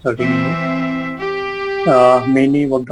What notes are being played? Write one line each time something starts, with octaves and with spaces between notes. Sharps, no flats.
E3 C4 E5
G4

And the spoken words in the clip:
13 years. Uh, mainly worked